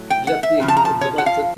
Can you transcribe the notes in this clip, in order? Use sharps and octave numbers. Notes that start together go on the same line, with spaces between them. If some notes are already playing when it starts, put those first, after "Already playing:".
Already playing: A2 F#3
G5
F#5
E5
F2 C#3 F3
A5
A#5
A5
C#5
F#5
F5